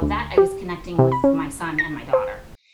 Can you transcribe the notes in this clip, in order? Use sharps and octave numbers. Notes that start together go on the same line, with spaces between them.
D2
G4
C3
B5
C#4
A#6
C5